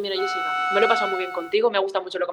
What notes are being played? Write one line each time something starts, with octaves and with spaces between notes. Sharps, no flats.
F#5 E6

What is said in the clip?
mira, Jessica, me lo he pasado muy bien contigo, me ha gustado mucho lo que